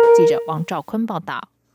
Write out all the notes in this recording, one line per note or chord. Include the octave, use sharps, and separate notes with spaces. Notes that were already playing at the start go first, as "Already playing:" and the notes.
Already playing: A#4